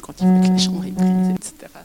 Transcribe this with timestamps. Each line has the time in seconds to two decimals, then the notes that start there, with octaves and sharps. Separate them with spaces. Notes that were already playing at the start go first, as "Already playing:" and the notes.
0.21 F#3
0.97 F#3